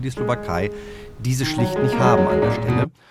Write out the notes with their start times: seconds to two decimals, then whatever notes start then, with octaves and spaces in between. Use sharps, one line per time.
0.17 G#3
1.43 D#3
1.58 F#3
1.76 G#3
1.92 A#3
2.00 F#3
2.05 G#3
2.17 F#3
2.29 G#3
2.42 A#2
2.68 B2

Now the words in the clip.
die Slowakei diese schlicht nicht haben an der Stelle.